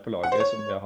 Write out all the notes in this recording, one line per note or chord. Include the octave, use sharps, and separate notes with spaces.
F#5
C5
C#5